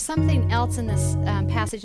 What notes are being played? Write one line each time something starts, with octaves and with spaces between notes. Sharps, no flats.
G#1 F#2 D#3 D#4
G#1 F#2 C#3
E4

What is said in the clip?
something else in this um, passage,